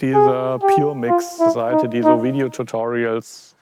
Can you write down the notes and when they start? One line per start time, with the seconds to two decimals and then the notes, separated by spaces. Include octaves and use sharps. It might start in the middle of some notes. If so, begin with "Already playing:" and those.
0.14 G#4
0.62 G4
1.09 F4
1.40 E4
1.72 D#4
2.04 D#4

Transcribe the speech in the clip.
dieser Pure Mix Seite, die so Videotutorials